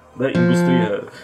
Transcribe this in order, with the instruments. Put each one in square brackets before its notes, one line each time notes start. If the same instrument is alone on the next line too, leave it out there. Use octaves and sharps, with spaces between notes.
[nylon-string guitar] F3